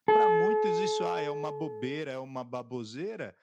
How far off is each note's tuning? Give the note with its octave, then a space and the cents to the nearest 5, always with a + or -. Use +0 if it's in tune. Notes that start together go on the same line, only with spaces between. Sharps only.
A4 -40